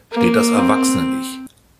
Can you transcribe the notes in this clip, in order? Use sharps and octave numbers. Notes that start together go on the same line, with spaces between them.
A#3
C4